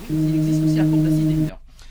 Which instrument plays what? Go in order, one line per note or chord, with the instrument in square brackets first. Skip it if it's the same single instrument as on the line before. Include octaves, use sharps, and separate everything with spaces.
[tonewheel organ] D#3